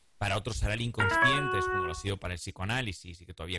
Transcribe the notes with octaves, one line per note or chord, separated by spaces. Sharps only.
A#4
E4
C#5
F#4